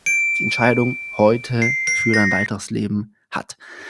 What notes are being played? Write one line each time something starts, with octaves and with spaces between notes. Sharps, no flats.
D7
C7
C7
A#6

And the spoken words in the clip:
die Entscheidung heute für dein weiteres Leben hat.